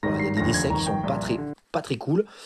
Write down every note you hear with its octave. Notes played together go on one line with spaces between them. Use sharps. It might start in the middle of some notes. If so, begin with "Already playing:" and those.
G#1 G#2 D#3 G3 A#6
C7
F1 D#2 D3 F3 A#6
G#6
G1 F2 D#3 A#5
G5
C2 A#2 F3
D3